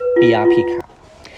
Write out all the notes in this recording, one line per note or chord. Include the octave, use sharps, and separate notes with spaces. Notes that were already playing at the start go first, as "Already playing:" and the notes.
Already playing: B4
F4
F4